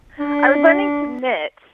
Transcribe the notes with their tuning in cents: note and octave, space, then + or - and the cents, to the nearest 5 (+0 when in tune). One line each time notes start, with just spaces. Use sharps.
D4 -20